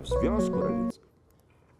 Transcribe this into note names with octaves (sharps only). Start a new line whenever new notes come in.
B1 B4
C#5
A#3
F#3 C#5
F#3 B4
C#5
A#3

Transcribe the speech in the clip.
w Związku Radzieckim,